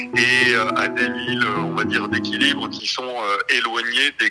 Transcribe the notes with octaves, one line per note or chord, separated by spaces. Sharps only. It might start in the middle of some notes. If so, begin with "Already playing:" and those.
Already playing: B3
B2
B2
E4
B3
B2
E3
G#2
G#2
C#4